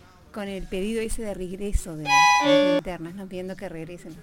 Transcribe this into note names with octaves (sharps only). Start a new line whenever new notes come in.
G#5 B5
D4 C#5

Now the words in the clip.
con el pedido ese de regreso de con las linternas, no pidiendo que regresen los